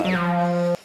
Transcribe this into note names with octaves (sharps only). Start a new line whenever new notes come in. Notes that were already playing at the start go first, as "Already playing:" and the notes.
F#3
F3